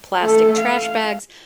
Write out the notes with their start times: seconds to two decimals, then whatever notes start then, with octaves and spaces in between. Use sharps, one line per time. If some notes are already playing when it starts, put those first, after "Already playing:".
0.22 A3 A4
0.57 F5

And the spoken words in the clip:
plastic trash bags